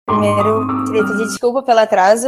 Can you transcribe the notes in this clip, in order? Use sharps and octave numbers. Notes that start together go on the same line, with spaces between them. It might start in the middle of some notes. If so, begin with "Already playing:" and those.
G#2 C6 D6
C#6 D#6
C4
D6 E6
G3 D#6 F6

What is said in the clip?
Primeiro, queria pedir desculpa pelo atraso.